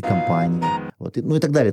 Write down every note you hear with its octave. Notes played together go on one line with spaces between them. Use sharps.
A#2 F#3 B3 D#4 F5
F2 D#3 G#3 B3 A#5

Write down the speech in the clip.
компании. Вот, и, ну и так далее.